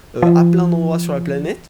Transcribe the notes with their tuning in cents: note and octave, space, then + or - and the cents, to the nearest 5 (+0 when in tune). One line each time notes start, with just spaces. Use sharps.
F3 -30